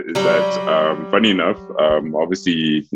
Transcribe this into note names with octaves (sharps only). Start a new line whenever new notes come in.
F#3 G3